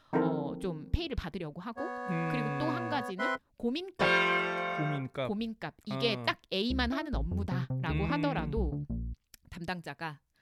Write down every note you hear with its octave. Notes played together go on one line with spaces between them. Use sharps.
D#3 F3 C4 E4 A4 A#4
B3 C#5
C4 B4 E5 C6
F3 G3 A3
C#2
E4
A1
F2
C3
C3
D2
D4
A#1
B1
D2
A#1